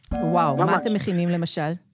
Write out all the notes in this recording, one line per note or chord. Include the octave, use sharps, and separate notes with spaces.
A#3 B3 D5 F#5